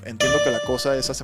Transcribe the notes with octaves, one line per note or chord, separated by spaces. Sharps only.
D5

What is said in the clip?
Entiendo que la cosa esa se